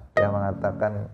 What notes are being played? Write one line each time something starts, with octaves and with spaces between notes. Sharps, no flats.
F#2 C#3 F3 A3 C#4 D#5
F#2 C#3 F3 A3 C#4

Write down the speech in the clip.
Dia mengatakan